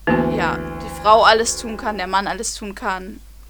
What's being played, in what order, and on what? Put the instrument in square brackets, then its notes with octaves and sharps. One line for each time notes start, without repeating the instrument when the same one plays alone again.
[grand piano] D2 E3 [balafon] A#3 B3 F#4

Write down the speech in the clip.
ja, die Frau alles tun kann, der Mann alles tun kann